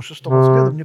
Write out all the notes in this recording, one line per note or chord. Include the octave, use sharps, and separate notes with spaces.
C3